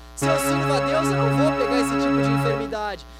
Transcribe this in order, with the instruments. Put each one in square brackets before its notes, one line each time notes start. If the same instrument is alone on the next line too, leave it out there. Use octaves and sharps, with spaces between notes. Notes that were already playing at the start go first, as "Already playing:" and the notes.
[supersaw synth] C#3 C#4 E6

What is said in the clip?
Se eu sirvo a Deus, eu não vou pegar esse tipo de enfermidade.